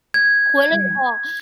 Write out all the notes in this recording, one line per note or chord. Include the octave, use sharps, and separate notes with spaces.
G#6